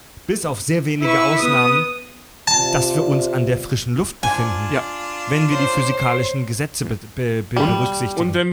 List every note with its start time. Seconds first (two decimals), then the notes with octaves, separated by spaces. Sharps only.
1.00 E4 B4 C#6
1.37 B3 D#6
2.47 C3 F4 D5 A5
4.23 D4 F4 G#5 A5
5.53 C5 C#5
7.56 G3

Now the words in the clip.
bis auf sehr wenige Ausnahmen, dass wir uns an der frischen Luft befinden. Ja. Wenn wir die physikalischen Gesetze be be be Und, berücksichtigen. und wenn